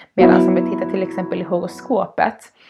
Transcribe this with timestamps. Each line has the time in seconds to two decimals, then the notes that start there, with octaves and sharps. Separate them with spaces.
0.19 F#3 B3 E4